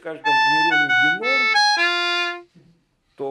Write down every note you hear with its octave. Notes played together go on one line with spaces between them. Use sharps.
A5
F#5
F#5
A4
G#5
F4